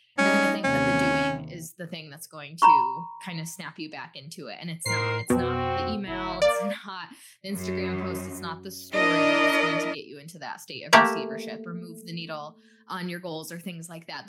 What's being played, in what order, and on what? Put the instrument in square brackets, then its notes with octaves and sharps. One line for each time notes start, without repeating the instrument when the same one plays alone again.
[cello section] G3 G#3 D#4 [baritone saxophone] C#4
[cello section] D#2 C3 [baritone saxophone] C#4
[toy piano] A#5 B5 C#6
[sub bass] A2 [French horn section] D#3 A#4 C5 [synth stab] C7
[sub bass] F2 [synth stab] B2 [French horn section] C4 F#4
[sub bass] G1 [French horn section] F#3 A3 E4
[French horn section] A#3 [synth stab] D5
[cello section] F#2
D4 E4 A#4 D5 D#5
[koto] A3 A#3 G4 E5